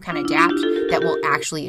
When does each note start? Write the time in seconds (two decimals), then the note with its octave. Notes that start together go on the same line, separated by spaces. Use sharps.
0.12 D4 F4
0.25 E4
0.37 D4 F4
0.50 E4 G4
0.63 F4 A4
0.76 G4 A#4
0.89 G4 A#4
1.02 G4 A#4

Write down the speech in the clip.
can adapt that will actually